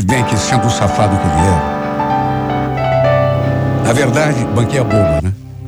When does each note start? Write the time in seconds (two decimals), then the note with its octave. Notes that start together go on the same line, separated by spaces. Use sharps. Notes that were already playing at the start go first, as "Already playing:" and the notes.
0.09 D2 D3 G3 B3 A5
0.50 G5
0.90 F#5
1.30 G5
1.39 A5
1.48 G5
1.99 A5
2.10 G5
2.50 F#5
2.77 E5
2.84 F#5
2.92 E5
3.04 D5
3.30 D2 C#3 E3
4.90 E5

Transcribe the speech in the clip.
bem que sendo o safado que ele era, na verdade, banquei a boba, né?